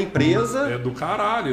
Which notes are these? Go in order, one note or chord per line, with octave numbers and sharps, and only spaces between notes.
C3
D#6